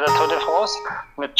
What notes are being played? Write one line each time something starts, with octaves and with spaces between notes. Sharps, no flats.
G#4 A#5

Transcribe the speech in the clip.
der Tour de France mit